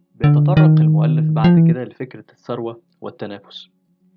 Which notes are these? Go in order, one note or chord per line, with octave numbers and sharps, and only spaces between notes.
D3
D#3
F3
E3